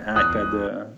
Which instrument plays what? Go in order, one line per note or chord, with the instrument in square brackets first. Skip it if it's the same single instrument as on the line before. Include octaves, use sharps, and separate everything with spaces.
[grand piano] E2 D#6 F#6